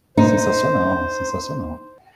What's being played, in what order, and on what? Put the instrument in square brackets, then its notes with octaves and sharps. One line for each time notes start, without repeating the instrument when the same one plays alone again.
[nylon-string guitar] D#4 [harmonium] C5